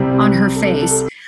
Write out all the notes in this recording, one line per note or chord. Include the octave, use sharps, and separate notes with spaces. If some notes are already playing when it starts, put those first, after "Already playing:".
Already playing: C2 C3 G3 C4 G4
A4
A4